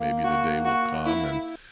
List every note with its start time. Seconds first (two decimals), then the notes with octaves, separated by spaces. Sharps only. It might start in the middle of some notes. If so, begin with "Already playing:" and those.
Already playing: A#3
0.24 F#4
0.65 F#4
1.05 E4